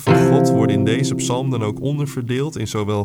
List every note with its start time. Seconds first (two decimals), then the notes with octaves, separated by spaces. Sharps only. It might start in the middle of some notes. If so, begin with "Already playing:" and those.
0.07 C3 E3 F3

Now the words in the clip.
van God worden in deze psalm dan ook onderverdeeld in zowel